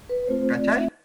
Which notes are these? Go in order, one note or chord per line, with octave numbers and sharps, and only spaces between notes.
B4
A3 C4 F4 C5
D5
E5